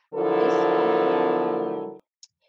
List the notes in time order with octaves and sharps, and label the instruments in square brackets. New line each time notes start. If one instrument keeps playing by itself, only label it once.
[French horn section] D3 F3 F#3 E4 A4 A#4